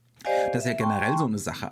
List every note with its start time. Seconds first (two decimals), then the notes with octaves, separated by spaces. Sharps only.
0.25 G4 C5 D5 D#5 F5 G#5
0.61 E5
0.80 G5 A5 C6 C#6